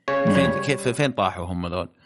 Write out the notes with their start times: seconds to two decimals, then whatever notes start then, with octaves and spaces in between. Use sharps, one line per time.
0.08 C#3 C#5
0.27 G3
0.35 C#5
0.45 G3